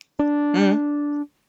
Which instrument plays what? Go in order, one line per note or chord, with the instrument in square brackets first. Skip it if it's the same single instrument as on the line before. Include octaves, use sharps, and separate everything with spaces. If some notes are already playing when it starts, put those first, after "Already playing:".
[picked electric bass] D4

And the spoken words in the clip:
Mm.